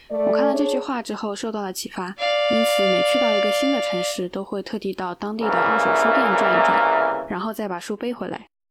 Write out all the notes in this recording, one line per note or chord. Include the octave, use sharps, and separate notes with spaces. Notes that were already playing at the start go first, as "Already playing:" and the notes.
A3 D5
D4 G#4 C#5
D5 F5
C2 C#3 E3 A#3 A#4